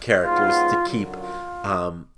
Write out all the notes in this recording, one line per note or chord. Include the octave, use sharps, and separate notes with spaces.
G#2 F#3 B3 F4
F#2 D3 F#3
F4